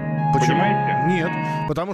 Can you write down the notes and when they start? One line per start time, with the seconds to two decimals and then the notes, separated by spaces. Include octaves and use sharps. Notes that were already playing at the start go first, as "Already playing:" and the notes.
Already playing: D#2 C#3 G#3
0.17 G#5
0.52 C#2 C#3 F3 G#3
1.25 D#2 C#3 G#3 D#4 F#4 A#5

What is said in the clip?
Почему? Понимаете? Нет, потому